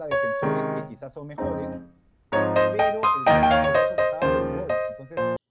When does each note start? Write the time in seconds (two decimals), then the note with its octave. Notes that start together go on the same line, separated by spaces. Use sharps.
0.11 C#5
0.42 C3 D#3 G#3 C#4
1.38 F2 C#3 G#3 C4 D#4
2.32 G#2 F3 C4 D#4 C#5
2.56 C5 D#5
2.79 D#5 G5
3.03 C6 D#6
3.26 D#2 D#3 A#3 D#4 D#5 G5
3.43 G5
3.51 C#5 F5
3.64 C#5
3.74 C5 D#5
3.98 C5 D#5
4.22 D#2 C#3 F3 C5
4.69 C5 D#5
5.17 A#2 F3 C5